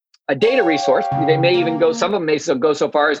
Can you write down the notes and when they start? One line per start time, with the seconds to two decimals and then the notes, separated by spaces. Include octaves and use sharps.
0.42 G4 C#5 F5 G5
1.12 C#3
1.54 A#3